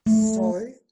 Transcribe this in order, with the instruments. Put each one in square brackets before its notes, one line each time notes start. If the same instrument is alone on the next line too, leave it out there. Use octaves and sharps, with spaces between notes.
[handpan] A3